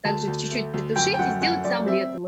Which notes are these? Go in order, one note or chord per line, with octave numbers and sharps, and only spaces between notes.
D2 A5
D2
A3
D2
F#2 G5
G5
F#2 F#5
F#2 F#5
F#2 D5
C4 E5